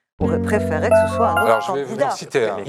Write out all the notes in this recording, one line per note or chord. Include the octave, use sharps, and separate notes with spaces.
F#2 A#3
B4 E5
E5 A5 F#6
C5 C#6 E6
G#5 C6 D6
F5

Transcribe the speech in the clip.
aurait préféré que ce soit un autre Alors, je vais vous en citer un.